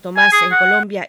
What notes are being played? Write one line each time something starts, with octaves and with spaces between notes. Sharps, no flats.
G#5
G#4
F#5